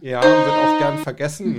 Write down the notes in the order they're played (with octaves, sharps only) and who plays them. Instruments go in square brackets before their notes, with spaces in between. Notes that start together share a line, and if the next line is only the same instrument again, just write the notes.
[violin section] D#4 [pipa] C5